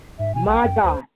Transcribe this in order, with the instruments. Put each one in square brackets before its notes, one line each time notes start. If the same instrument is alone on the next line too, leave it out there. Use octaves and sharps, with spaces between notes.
[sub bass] G#2 [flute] E5
[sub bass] B2 [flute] G#5
[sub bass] B1 [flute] G5
[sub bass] F#2
[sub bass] D2 [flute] C5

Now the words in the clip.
My God.